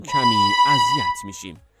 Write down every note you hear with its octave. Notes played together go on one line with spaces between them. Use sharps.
B5